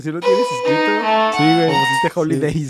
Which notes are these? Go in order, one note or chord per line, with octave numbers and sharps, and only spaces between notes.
B4
D#4
A3
F#5
A#5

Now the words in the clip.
¿Sí lo tienes escrito? Sí, güey. O pusiste holidays.